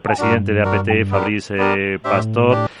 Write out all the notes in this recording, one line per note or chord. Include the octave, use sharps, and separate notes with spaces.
G2 D4 F#4 A#4
D4 F#4 A#4
B3 D4 G4 A#4
B3 D4 G4 A#4
A2 D4 G4 C5 E5
D4 G4